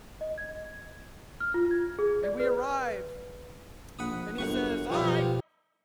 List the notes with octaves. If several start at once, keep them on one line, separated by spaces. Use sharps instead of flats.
D#5
G#6
F6
F4
G#6
G#4
D5
B4
A#1 F#5 B5 D#6
G1 F#2 F#5 C#6
B1 F3 G3 F4